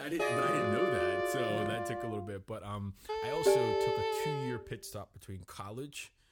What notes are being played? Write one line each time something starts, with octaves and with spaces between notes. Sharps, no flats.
F4 F#4 G#4 D5 D#5
A4
G4 D5 G#5